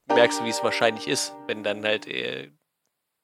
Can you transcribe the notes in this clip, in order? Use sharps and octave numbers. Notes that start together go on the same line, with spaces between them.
D4 G4 A#4 D5 G5 A#5